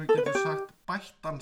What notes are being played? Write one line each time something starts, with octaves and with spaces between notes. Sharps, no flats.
A4
B4
C#5
G4